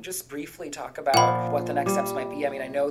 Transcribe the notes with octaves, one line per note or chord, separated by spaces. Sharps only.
A#2 F3 F#5 B5
G3